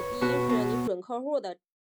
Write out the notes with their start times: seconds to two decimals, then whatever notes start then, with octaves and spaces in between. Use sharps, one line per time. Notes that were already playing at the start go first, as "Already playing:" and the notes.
Already playing: B4 C#5
0.21 B2 F#4
0.49 B2